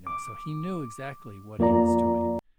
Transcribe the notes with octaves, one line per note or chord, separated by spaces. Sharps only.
D6
F2 A#3 F4 D5 A#5